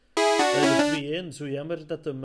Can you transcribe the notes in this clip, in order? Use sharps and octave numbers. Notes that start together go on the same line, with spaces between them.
E4 G#4
D4 F#4
C#4 E4
D4